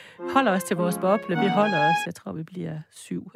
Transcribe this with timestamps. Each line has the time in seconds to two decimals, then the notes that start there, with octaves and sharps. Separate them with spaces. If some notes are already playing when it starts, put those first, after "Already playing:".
0.19 F3 C4 C5
0.76 F3 G#3 C#4
1.05 C#5
1.34 D#3 A#3 C#4 F#5
1.62 G#5